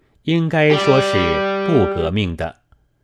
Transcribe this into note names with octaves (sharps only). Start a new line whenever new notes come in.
G4 D5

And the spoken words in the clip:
应该说是不革命的。